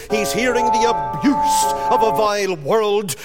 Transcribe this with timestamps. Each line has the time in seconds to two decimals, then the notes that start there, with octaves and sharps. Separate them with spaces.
0.10 C#3 G4
0.48 C#3 A4
0.86 G3 G4
1.23 G3 A4
1.62 C#3 G4
1.69 A4
1.76 G4
1.87 G4
2.01 C#3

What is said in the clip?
He's hearing the abuse of a vile world.